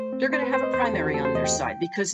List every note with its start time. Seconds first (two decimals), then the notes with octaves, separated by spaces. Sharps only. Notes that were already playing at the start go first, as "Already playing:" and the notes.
Already playing: A3 C5
0.13 C4
0.32 C4 C5
0.42 B4
0.53 C4 C5
0.63 D#5
0.74 E2 C5
0.84 A4
0.93 E2 G4
1.04 F#4
1.14 A3 A4
1.25 C5
1.35 E2 D#5
1.44 G5